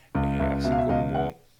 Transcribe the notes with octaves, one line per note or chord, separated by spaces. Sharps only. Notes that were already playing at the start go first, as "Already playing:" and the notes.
C#2
C#2 E5
B2 E5
F5
E5
C#2 D#5 F5
E5 F#5